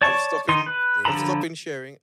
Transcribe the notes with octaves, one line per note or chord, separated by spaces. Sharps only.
C#5 D5 A5 C#6
D#3 D#4 C6
B4
D3 F3 A4 A#5 B5